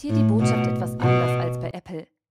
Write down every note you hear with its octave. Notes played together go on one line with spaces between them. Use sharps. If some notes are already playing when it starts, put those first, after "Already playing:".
A2
B2
B2